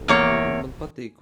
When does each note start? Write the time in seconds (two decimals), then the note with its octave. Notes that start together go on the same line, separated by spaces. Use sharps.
0.08 E2 A#3 C#5